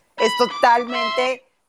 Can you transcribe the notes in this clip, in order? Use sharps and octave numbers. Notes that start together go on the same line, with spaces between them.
B5
D6
E5 C6